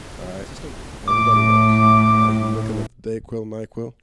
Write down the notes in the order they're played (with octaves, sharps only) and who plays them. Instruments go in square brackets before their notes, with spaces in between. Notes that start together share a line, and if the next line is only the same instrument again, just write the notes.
[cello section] A2 [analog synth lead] D6